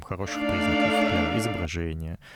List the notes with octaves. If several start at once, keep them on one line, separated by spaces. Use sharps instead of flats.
A3 D4 D#4 D5 F5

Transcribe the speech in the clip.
хороших признаков для изображения,